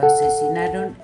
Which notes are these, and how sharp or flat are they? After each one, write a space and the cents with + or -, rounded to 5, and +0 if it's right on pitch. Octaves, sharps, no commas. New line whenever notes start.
A4 +0 F#5 +0